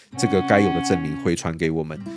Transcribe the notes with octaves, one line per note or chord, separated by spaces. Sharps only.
C#4 F#5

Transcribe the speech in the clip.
这个该有的证明回传给我们，